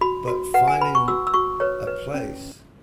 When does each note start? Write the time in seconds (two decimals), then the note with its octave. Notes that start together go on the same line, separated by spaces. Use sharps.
0.01 F#4 B5
0.27 F#4
0.54 B4 F#5
0.68 G#5
0.81 B4 B5
0.95 C#6
1.08 F#4 E6
1.27 E6
1.34 F#4 C#6
1.60 B4 C#5
1.87 B4
2.14 C#4